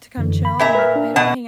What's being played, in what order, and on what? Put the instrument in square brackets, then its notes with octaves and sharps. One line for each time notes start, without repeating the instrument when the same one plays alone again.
[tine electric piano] F#2 D3 E3
B5
[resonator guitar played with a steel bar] A#2 E5 A#5
[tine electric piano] B4 F6
D4
[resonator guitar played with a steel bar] B2 F#5 A5